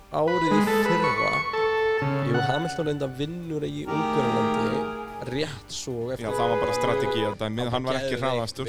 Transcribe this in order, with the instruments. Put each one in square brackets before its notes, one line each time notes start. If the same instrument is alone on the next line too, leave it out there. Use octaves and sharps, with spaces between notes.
[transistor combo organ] B4
G#3
A4
B4
C#6
C#6
A4
C#3
F#5
[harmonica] D#3 G4 [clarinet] A3 [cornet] G#4 [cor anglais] A#4
[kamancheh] G#4 B4